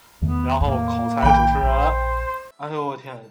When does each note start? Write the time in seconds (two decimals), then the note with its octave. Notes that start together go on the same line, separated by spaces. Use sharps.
0.21 E2 D#3 A3 B3
0.60 A2 A#3
1.22 A#1 D#3 G5 B5
1.62 A#1 C5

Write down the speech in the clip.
然后口才主持人。哎呦我天！